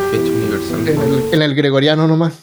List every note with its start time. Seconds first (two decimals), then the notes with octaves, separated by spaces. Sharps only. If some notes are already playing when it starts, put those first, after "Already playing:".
Already playing: F#2 G4
0.15 E3 B3 E4
0.42 F#2
0.69 E3 B3 E4
0.97 F#1 A4